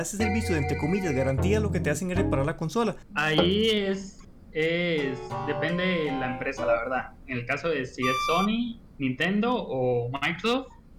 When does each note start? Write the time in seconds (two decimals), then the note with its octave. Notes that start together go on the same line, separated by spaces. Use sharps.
0.20 F2 A#4 F#5 B6 C7 D7
1.37 F2 C3 D#3 F3
2.15 G1 G2 C#3 D#4 G#4
3.39 F2
4.98 F#3 A4 F5 G#5
5.30 A#2 C#3 D4 G4
5.69 C5
6.05 F3 C4 D#4
6.57 A2 B3 E4 D5
8.03 D6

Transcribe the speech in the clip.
ese servicio de, entre comillas, garantía, lo que te hacen es reparar la consola. Ahí es es depende de la empresa, la verdad. En el caso de si es Sony, Nintendo o Microsoft